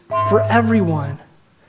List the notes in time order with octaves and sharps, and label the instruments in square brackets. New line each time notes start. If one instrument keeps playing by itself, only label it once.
[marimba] G#2 E5 C6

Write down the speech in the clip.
for everyone.